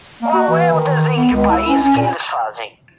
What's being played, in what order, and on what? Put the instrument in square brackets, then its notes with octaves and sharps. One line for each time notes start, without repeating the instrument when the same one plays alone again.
[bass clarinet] A#3
F#4
E3
D#3
B3
C#2
E4
C#4
C#4
A#2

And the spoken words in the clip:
Qual é o desenho de país que eles fazem?